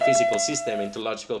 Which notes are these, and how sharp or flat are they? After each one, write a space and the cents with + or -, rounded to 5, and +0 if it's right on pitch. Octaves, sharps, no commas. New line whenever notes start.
E5 +40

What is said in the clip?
physical system into logical